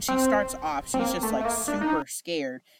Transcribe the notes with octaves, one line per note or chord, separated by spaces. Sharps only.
C4
C4
A#3
A3
A3
A#3
D4
D#4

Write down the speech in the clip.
she starts off she's just like super scared